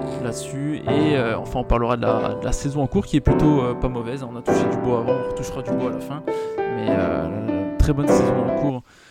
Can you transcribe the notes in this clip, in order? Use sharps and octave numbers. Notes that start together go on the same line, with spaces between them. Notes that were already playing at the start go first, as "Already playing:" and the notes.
Already playing: D2 C3 G3 D4 E4 G4
B1 A2 G3 D4 G4
A2 G3 C4 B4
E2 D3 F#3 C4 A4
A1 G2 E3 B3 F#4 G4
B4
C3 E3 G3
A4
G4
F#2 E3 A3 E4
D4
D4
G2 E3 G3 B3 C4 F#4
C4
E4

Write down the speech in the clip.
là-dessus. Et euh, enfin, on parlera de la, saison en cours qui est plutôt pas mauvaise. On a touché du bois avant, on retouchera du bois à la fin. Mais très bonne saison en cours